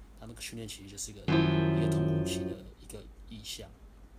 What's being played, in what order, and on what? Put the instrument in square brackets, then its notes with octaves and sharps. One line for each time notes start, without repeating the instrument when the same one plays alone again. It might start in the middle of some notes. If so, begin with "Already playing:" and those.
[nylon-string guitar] F#2 F3 E4 [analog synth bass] D#3